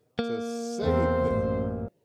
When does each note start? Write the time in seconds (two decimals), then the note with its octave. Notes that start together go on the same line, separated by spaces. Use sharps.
0.19 A#3
0.83 E2 C4 C5
1.27 A1 F#2